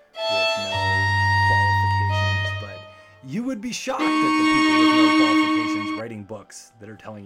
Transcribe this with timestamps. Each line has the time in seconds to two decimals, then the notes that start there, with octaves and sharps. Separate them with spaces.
0.17 E5 A5
0.74 G2 A#5
2.11 D#5
3.99 D#4 C#6